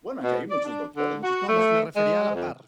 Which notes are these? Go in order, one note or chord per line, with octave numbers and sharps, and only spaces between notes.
B2
D5
D4
D3
F#4
A3
G#3
F2